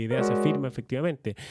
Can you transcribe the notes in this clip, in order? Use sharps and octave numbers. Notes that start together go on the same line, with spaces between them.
G#3 F#4 A#4 C#5 D5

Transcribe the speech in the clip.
idea se afirma efectivamente.